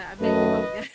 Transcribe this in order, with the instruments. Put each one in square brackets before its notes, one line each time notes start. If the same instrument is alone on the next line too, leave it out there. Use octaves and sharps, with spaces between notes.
[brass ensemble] F#2 D#3 A3 [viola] B4 D#5